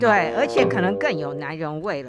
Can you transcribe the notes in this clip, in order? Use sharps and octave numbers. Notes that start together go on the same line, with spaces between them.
A#2
A#1 G2 C3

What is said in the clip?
对，而且可能更有男人味了。